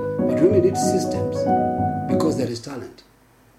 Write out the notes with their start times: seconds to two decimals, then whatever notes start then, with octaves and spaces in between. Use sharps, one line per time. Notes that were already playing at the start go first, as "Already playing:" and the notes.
Already playing: G#1 B4
0.18 G#2 F#3 B3 C#5
0.29 D#5
0.38 C#5
0.50 G#1 D#5
0.73 F#5
0.82 G#2 F#3 B3 D#5
1.04 C#5
1.14 G#1 B4
1.35 C#5
1.45 G#2 F#3 B3 F#5
1.56 D#5
1.78 G#1 F#5
2.09 G#2 F#3 B3 C#5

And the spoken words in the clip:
but we only need systems because there is talent.